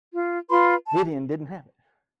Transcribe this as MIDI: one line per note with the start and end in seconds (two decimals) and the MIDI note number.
0.16 0.38 65
0.50 0.75 65
0.50 0.75 71
0.50 0.75 83
0.50 0.75 84
0.86 1.02 81